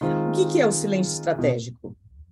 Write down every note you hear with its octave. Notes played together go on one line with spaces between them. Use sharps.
D#3 G#3 C4 F4
B2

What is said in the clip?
O que, que é o silêncio estratégico?